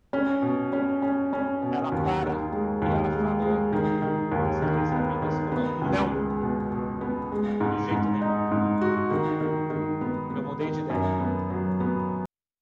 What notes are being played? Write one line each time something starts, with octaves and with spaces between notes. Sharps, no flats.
C#4
B2
C#4
C#4
C#4
B2
D#2
D#3
G#3
D#2
G#3
G#3
D#3
D#3
D#2
D#3
B3
D#3
B3
C#2
G#3
B2
B2
B3
G#3
G#2
G#2
D#4
G#2
F#4
D#3
D#3
D#3
B3
B3
D#3
F#2
B3
F#3
B3